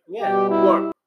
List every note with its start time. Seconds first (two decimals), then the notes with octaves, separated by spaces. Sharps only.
0.20 B2 G3 G4
0.48 E4